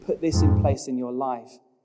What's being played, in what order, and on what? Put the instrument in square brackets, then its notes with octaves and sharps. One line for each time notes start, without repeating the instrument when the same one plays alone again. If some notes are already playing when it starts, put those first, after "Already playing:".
[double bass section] F2 G#2